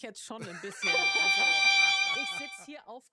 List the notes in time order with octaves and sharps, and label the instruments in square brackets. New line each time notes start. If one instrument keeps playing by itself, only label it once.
[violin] G5 D6